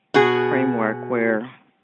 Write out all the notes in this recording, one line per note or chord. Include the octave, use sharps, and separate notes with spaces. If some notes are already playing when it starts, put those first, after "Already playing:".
B2 F#4 G#4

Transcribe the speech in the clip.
framework where,